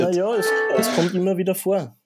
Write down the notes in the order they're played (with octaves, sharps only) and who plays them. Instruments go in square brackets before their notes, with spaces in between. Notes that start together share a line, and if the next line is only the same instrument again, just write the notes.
[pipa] F3 G5 [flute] A4
[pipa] B3 C#4 G4
C#5 E5 F5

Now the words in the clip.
Naja, es, es kommt immer wieder vor.